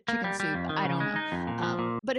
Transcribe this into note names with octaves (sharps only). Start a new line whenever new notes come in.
A#3
G3
G3
F2
D#3
C#3
G#3
D#4
F2
A#2
F3
A#2